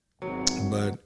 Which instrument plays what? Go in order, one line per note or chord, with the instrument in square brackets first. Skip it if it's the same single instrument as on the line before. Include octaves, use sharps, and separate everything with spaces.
[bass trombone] G#1 [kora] F#3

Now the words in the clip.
but